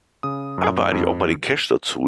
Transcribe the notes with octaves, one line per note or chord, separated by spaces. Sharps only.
C#3 D#6
F#2
F2